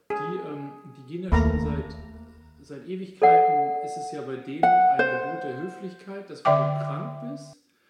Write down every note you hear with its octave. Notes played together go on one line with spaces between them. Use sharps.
G#4
D#2 A3 A#3 A#5
A4 D5 F#5
F#5
C5
D3 D5 E5 G5 D6